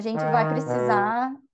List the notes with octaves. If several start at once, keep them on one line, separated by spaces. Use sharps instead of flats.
D#3
B2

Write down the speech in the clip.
gente vai precisar